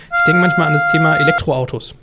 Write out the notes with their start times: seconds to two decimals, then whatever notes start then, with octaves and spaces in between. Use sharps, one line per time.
0.13 F5
0.33 F5